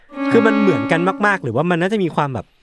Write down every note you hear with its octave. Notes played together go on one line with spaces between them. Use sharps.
C#4 D4